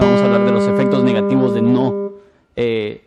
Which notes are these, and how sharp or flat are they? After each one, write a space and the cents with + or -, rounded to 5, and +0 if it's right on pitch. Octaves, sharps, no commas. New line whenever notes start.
G3 +35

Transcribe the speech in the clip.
vamos a hablar de los efectos negativos de no, eh,